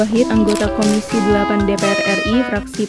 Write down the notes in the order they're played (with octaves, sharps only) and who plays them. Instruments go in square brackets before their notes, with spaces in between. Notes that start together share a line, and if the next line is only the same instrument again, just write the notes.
[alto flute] E4
[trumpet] G4 [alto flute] C#5
[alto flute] E4 [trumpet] G#4
[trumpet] D#5
B3